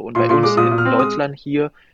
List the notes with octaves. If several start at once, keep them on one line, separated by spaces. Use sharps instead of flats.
A#2 C6
A#2 C6
G#3 D6
A#2 D#6
A#2
F6
C4
G#3 D#6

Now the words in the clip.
Und bei uns in Deutschland hier,